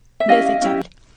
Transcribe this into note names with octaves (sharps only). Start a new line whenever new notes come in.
E5
C#4 E4 G4 D#5 F5
C#4 E4 G4